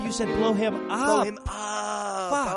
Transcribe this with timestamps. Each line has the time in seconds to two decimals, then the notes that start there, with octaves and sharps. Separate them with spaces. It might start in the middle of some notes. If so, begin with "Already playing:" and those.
Already playing: C4
0.08 A#3
0.23 D#3 A3 C4 D#4 G4
0.39 A#3
0.68 F#3 A3 C4 D#4